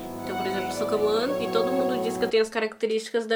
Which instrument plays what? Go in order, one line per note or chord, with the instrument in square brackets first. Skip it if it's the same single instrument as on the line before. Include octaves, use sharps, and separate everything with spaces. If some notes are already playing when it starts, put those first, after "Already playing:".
Already playing: [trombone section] G#1 G#2 F#3 B3 E4
[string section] F#5
D5
[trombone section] B1 A2 F#3 B3 [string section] C#5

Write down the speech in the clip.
Então, por exemplo, sou Camã e todo mundo diz que eu tenho as características da